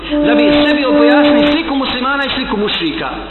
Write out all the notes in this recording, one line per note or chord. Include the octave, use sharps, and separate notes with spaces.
D4
D4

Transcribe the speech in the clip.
Da bi sebi opojasni sliku muslimana i sliku mušrika.